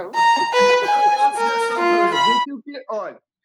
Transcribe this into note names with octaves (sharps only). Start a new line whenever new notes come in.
A#5
B4
G#5
A#4
F4
B5